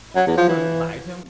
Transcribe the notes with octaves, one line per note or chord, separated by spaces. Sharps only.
F#3
E2
F3
E3